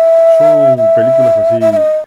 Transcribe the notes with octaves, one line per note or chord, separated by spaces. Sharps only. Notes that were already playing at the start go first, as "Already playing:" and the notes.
Already playing: E5
E5
E5
E5
D#5